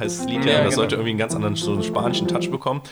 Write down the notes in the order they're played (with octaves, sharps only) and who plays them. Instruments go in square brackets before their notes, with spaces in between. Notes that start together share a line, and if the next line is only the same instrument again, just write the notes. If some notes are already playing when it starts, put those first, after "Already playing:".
[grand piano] F3
C4
A#3
A#3
C3
D3
E3
F3
A3
A3
G3
F3
E3
F3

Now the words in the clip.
heißt das Lied ja, ja und das genau. sollte irgendwie einen ganz anderen, so einen spanischen Touch bekommen.